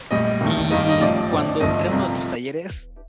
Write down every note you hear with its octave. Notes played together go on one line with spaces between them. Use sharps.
A#1 A2 G3 D#5
F1 D#2 D#3 A3
G2 D#3 G3 A#3 D#5
D#5
A1 A2 F3 A3 D5
A1 A2 A3 C4
G1 G2 F3 A3 D#5
C2 C3 F3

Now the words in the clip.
Y cuando entré a uno de tus talleres,